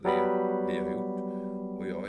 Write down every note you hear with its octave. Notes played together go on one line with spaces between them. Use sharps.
F#3 G3 B3 B5